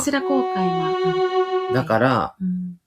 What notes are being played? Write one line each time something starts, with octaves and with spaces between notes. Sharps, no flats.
F#4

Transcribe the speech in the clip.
しら後悔はある。だから、うん。